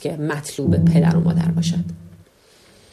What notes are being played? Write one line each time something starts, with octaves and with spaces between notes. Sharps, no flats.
E2 G2 E3 F3